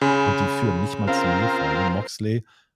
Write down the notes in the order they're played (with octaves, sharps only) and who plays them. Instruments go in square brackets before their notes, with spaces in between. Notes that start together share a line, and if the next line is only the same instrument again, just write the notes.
[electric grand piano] C#3 [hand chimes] G#5 B5 C6
[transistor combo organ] C4 F4 A#4 [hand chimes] C#4 F5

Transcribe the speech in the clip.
und die führen nicht mal zum Nearfall. Ne? Moxley